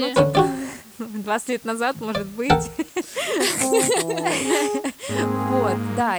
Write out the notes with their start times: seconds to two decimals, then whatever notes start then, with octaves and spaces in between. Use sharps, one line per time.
0.16 D3 C#4 B4
0.35 F#4 G4 D5
2.15 D5
2.50 A4 A#4 F#5 G5 A5
3.61 C4
3.97 E3
4.45 G#4
5.09 G#2 A#3 C4 G#4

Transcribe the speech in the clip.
Ну, типа, 20 лет назад, может быть. Вот, да.